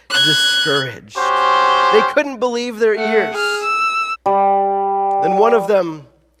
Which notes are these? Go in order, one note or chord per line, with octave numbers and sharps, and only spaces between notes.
F#6 G#6
C#4 F#4 G4 C5
A3 F#5
G#4 F6
E6
G3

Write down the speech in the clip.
discouraged. They couldn't believe their ears. Then one of them,